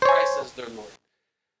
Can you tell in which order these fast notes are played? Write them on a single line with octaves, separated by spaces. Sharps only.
C5 C#5 G#5